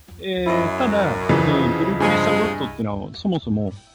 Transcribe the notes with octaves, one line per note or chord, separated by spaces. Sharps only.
F#2 E4 D#5
F2 C#3 E3
G2 C3 F3 G#3 G#4 D#5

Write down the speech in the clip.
えー、ただ、えー、ブルークリスタルロットっていうのは、そもそも、